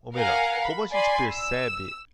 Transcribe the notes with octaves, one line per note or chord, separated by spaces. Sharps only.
A#4 F5 F#5 G#5
B5
D5 G#5 B5 C6
E6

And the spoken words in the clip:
Ou melhor, como a gente percebe